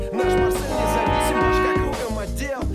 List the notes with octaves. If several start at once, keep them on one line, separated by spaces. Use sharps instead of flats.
G#2 D#4 F#4
E3 F#3 G#3 D4 D#4
D#4 F#4